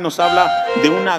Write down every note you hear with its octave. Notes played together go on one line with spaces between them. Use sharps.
F5 G5
A#4 C5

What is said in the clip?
nos habla de una